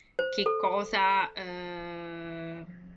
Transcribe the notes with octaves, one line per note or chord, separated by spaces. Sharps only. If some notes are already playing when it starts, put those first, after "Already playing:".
C5
A4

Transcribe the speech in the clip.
che cosa, eh,